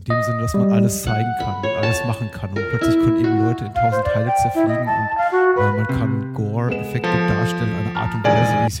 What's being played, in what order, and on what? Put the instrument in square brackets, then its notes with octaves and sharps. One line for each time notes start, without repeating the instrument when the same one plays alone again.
[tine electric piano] D#5
G3
[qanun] F#5
B5
C#5
A5
A#4
E4
F#4
[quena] F5
C5
D5
G5
E4
D#5
A5
F5
F#4
B4
[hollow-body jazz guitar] C3
[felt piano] G#3 B3 E7
[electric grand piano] F3 [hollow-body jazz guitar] A4
[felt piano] A5 A#5 F6
[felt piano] F1 A#1 E2 [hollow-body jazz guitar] D#3 [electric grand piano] G#3 D5 G#5